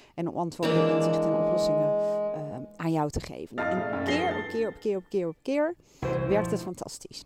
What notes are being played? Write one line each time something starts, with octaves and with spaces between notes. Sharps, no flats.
E3 G#3 A#3 D4
F2 A2 D#5 F5 F6 A6
E1 A3
F#2 A3
F3 B3 G#4 A#6 C7 G7
G2 A4
A6
C2 E3 E4 F#4 C5
B2 E3 F3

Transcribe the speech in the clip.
En om antwoorden, inzichten en oplossingen uh, aan jou te geven. Nou, en keer op keer op keer op keer op keer werkt het fantastisch.